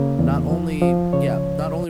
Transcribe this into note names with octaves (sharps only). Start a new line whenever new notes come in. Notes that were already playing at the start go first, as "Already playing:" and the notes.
Already playing: C#3 A#3
E2
F3
F3
C#3 C#5
C#2